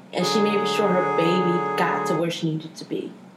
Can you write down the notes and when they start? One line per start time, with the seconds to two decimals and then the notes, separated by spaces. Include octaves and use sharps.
0.19 D3 F#3 G#4